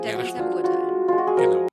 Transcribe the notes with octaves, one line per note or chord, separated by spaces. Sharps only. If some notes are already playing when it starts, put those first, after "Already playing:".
Already playing: F3 G#4
G#3 F#4
D4 F4
F4 F#4
G#3
G#3 F4
F#4
G#4
F3 A#4